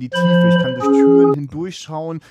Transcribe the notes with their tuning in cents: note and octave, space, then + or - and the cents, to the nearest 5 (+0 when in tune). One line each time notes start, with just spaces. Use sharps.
F3 +0 C5 +0 B5 +0
C#4 +0 G#4 +0